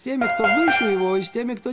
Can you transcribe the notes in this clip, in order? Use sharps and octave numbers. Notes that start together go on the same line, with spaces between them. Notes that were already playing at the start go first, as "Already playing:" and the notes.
F5
F5
G5